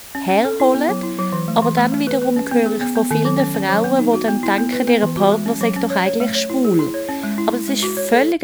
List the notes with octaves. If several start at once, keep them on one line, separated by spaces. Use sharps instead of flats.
C#4
C#4
A4
E4
B3
F#3
E4
F#3
E3
A3
E3
A3
A3
B4
B4
C#4
B3
G#4
B3
B3
D#3
F#3
C#4
C#4
F#3
B3
D#4
F#4
B3
E4
B3
B4
B3
E3
F#4
G#3
C#4
F#3
C#4
C#5
C#5
A3
C#5
E4
G#4
E4
C#5
C#4
G#3
E4
E4
G#3
F#4
C#5
A4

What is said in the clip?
herholen. Aber dann wiederum höre ich von vielen Frauen, die dann denken, ihr Partner sei doch eigentlich schwul. Aber das ist völlig